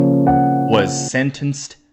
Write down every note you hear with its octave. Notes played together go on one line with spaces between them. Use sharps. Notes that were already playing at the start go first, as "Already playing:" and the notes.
Already playing: C#3 F3 A#3 C#4
F#5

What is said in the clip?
was sentenced